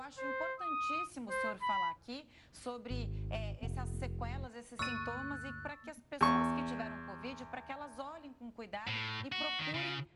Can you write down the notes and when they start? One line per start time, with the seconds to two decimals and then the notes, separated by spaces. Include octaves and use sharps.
0.18 C5
0.60 D#6
1.30 C5
1.62 B5
2.90 G#1
3.63 F1
4.79 D2 G2 A#3 C#6 E6 F#6 A6 D#7
6.21 E2 C#6
8.87 A2
9.32 F#4
9.59 D#3
9.74 C#3